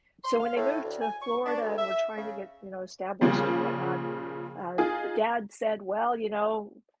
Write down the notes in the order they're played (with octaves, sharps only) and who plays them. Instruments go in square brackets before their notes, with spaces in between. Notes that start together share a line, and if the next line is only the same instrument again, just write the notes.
[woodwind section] C6
F5
A2
D2
G#5
C#6
D4
D2
E5
C#3
[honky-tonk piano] A#2 C#3 F3 G3
D#4 F4 G#4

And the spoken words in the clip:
So when they moved to Florida and were trying to get you know established and whatnot, uh, dad said, "Well, you know,